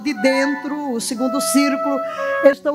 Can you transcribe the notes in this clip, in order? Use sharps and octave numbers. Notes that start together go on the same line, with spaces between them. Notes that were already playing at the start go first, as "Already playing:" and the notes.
F#5
A5
B5
A5
E5
D#5
C#5